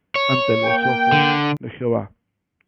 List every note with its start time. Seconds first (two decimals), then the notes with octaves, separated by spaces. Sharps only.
0.15 C#5
0.65 A#3 G5
1.12 D3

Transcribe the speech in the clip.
ante los ojos de Jehová.